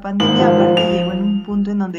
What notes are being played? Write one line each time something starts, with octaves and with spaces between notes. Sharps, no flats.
G#1 F#7
F3
F3
F7